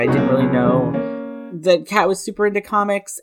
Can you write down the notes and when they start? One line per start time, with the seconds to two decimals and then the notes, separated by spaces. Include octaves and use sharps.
0.03 G#4
0.07 C#2 B2 F#3 D#4 F#4
0.17 A#3
0.27 B3
0.37 C#2 B2 F#3
0.65 D#2 C#3 E3
0.94 A#3 C#4